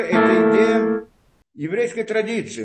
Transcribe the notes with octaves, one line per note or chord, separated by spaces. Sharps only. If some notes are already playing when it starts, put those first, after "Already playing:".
A3 A#3 E4 A4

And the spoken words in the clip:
Это идея еврейской традиции.